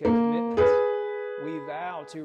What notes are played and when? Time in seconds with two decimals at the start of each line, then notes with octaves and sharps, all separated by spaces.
0.05 A#3
0.57 G#4 B4